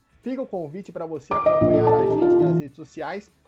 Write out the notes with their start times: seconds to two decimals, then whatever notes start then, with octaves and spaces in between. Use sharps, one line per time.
1.31 D6
1.46 D#5
1.61 A#1
1.74 A4
1.87 A5
1.99 G4
2.10 D#4
2.22 F4
2.40 E3